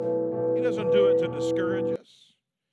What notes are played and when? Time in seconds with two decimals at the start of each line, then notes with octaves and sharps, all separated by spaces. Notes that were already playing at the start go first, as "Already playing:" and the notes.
Already playing: B1 B2 A3 E4 G4
0.30 B1 B2 A3 E4 G4
0.76 E1 E2 B2
1.19 E1 E2 B2
1.65 B2 G3 D4 G4